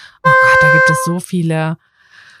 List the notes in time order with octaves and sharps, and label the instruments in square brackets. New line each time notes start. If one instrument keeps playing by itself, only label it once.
[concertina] C5